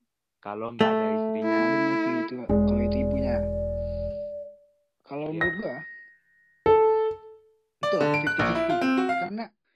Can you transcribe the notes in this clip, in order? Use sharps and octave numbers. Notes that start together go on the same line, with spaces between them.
A3
E4
E1 G#3 D5
A#6
A4
D5
D3
D7
F#6
A#1
E4
F4
C4
F#4
F5